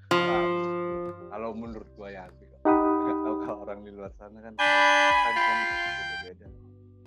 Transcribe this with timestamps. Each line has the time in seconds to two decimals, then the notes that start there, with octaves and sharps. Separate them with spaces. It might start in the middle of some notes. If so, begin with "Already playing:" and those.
0.11 F3
2.65 D#4 G4 F#5 B5 D#6
4.59 D4 G#5 B5 G6
5.36 F4 G5